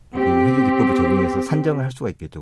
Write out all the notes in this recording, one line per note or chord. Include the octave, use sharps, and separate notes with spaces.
C4 G4